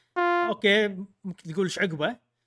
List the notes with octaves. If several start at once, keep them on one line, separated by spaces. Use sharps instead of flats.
F4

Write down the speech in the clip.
okay ممكن تقول إيش عقبه؟